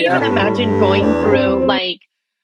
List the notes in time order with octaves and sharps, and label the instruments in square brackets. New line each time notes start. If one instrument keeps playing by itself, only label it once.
[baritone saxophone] C3
A2
G2
[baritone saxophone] A2 [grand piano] G3
[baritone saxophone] G2
[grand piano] A3
[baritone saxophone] E2 [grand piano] D4
[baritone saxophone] G2
[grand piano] C4
[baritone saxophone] G2
E2
[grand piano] C4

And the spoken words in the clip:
yep. even imagine going through like